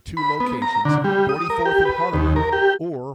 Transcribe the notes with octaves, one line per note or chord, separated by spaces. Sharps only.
B5
B3
A#5
D3
G3
D#6
A#4
G4
B4
D#2
A#4
G4